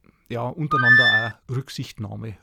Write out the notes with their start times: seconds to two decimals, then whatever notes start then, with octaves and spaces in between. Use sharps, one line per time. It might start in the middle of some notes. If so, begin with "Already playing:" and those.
0.71 D#6
0.77 G6
0.83 A6